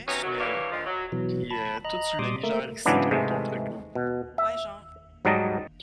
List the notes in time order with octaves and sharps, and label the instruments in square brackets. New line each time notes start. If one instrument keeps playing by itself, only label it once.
[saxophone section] C3 F#3 B3 C#4 D#4
D2 D#3 F#3
G2 E3 A#3 D4 C#5
A#2 D3 D#3 F3
F#3
[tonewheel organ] B2 E3 F#3
A5 B5
D#5 A#5 F#6
A#2 G3 C6 D6 D#6
A3 A#3 A#4 E5
[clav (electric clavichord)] G#2 C#3 E3 F#3 B3 D4
G#2 C3 E3 G#3 A3
B2
E5
G#2 F#3 G3 D#5 A5 A#5